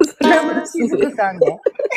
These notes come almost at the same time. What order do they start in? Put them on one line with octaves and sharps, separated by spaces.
D#4 B3 A#3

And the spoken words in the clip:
ダブルしずくさんで。